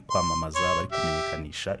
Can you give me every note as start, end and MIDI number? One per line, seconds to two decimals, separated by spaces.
0.10 0.41 84
0.55 0.81 73
0.55 0.81 84
0.92 1.38 67
0.92 1.38 76